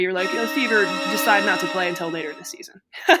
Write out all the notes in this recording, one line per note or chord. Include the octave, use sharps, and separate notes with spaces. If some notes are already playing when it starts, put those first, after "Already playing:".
C#4 D#4 E6 A#6